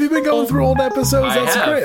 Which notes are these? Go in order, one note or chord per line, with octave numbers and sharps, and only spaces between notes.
C5
A#3
D#2
G#5
G#4
C2
C#6
B4
D#5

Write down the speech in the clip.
you been going through old episodes? I That's have. great.